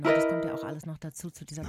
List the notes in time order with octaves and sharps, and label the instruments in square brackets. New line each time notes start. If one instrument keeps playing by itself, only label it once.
[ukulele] E4 A#4 B4 D#5